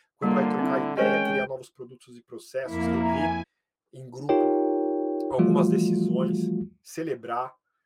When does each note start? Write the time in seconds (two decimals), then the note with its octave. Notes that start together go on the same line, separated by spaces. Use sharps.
0.22 D3 G3 A#3 F4
0.59 C4 E4
0.97 G#3 C#4 A#4 D#5 G5
2.67 F2 A#3 E4 E5
3.01 E5 G#5 A#5
4.29 D#4 F4 G4 A#4 C#5 G5
5.38 E3 F3 G3 A3 F4 F#4